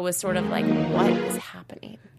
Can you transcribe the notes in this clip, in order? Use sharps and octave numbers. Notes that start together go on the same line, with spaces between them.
D#2 D#3 G#3
D#2 D#3 F#3 A#3 D#4
F#3 A#3 F4 G#4 B4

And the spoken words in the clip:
was sort of like what is happening